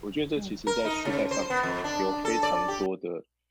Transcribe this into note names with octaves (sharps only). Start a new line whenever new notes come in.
A#4
D#4
C#3
C5
B3
F2
D4
A4
D5
G4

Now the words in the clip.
我觉得这其实在世代上有非常多的